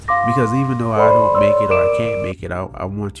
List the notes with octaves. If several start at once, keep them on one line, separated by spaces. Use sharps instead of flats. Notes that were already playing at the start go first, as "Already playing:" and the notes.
F5 C6 D6 A#6
A4 C5 D5 B5 C6
C#5 D5 C6 E6
A#4 D5 D6 D7 E7